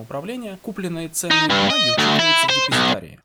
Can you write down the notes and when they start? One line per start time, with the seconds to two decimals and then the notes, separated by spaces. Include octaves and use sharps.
1.31 D#4
1.50 G2
1.70 D#5
1.98 D2
2.19 E4
2.50 C5
2.72 B1